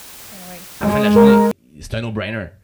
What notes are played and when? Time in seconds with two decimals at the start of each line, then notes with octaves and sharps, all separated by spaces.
0.84 G#3
1.15 A#4